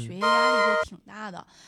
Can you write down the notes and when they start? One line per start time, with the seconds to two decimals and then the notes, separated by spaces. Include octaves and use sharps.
0.22 A#4 D#5 C6